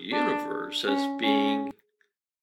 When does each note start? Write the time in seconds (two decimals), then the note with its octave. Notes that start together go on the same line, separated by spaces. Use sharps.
0.11 D4
0.87 C#4
1.25 C#4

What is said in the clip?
universe as being